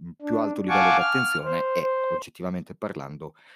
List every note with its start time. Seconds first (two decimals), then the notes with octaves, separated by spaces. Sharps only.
0.22 D4
0.69 F5 F#5 G#5 A5 C#6 D6
0.99 F6
1.43 C5
1.81 C5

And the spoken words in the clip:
più alto livello di attenzione e oggettivamente parlando